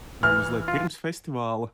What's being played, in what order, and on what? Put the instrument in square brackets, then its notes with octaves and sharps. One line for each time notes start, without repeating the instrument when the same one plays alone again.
[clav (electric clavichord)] E3 [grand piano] F6
[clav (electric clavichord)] F4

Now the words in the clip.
mazliet pirms festivāla.